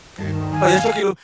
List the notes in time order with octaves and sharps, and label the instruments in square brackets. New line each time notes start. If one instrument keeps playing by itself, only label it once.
[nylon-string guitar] G2 D#5 A5 [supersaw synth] D#3
[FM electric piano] D#3 [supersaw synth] F5 [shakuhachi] G#5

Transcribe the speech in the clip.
כאילו... לא, יש לו כאילו,